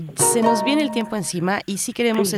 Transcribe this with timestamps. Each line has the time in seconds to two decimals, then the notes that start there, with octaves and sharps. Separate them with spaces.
0.19 C#3 F#4 A#4
0.42 A3 D#5 A#5